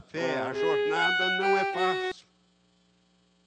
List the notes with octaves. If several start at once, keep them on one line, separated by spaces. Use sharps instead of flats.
C3
G#4
F#5
G4
F#4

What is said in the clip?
fé, a jornada não é fácil.